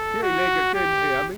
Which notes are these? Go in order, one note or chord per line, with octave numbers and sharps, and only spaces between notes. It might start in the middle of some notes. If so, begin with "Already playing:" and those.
Already playing: A4
F#4
G4